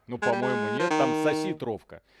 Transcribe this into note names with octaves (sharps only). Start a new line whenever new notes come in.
G#3
G3
G#3
F3
D#3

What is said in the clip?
Ну, по-моему, нет. Там соси тровка